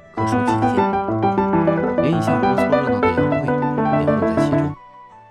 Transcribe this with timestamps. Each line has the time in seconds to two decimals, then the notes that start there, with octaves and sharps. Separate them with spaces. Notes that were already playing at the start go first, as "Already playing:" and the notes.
0.17 A2 B5
0.32 B3
0.48 A2 A5
0.62 B3 G5
0.77 G3 A5
0.93 G3 G5
1.08 A2 E5
1.23 G3 G5
1.38 G3 A5
1.53 E3 A5
1.67 G3 D5
1.77 B4
1.82 B3 A4
1.88 B4
1.98 E3 D5
2.12 A2
2.27 B3 E5
2.42 G3 G5
2.58 B3 E5
2.72 B3 D5
2.87 B3 B4
3.02 B3 A4
3.17 D3 B4
3.32 D3 E5
3.48 B3 B4
3.62 D3 A5
3.78 A3 A5
3.85 G5
3.92 D3 E5
4.07 A3 D5
4.22 A3 E4
4.37 D3 E4
4.52 D3 E4